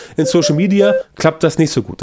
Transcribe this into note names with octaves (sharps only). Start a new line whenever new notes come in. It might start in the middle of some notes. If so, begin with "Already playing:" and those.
C5
D5
C5